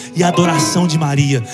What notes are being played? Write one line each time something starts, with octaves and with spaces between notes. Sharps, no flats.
F5
C5
E4
D#4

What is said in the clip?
e a adoração de Maria.